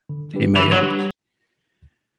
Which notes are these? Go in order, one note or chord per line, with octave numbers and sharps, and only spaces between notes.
D3
G3 D4 G4 B4
D3 E3
F#3
G3 D4 G4 B4